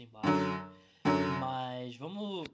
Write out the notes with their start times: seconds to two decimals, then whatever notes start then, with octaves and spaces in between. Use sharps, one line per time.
0.23 F#2 D3 F#3
1.05 F#2 D3 F#3